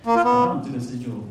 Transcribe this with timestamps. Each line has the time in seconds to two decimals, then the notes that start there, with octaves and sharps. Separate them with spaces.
0.06 A#3
0.15 F4
0.24 B3